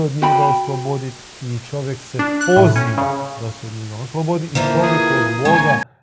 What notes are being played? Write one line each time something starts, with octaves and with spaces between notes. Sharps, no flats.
F#4 G5 B5
D4
F#6
A2
C#4
C#3
D3 E3 F3 A#3
G#4
D3 G#3 A#3 C4 C#5 G#5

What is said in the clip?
od njega osloboditi i čovjek se poziva da se od njega oslobodi i čovjek od Boga